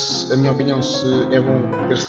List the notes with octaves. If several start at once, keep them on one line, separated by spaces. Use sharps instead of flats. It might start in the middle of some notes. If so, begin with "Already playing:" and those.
Already playing: G#4
C#2 C3 F3
A#4
E2 B2 A4
C#5
D2 C3 D#3 C5
C#5
F1 F2 C3 D#3 C5
A1 A2 E3
B4
C#2 C#3 F3 C5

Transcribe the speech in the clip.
a, minha opinião se é bom ter-se